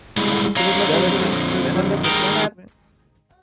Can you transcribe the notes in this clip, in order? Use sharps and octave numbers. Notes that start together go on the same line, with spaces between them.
G3 G#3 E4 G#4
F2 D3 C#5 F5 A#5
D#3 G3 G#4 A#4 G5 A#5